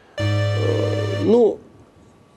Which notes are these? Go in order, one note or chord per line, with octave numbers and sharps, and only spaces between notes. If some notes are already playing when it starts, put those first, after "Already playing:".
G#2 D5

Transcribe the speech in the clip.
Ну,